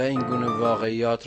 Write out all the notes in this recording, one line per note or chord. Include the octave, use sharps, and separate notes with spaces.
G2 D3 F3 A3 D#6
D#6
D6
D#6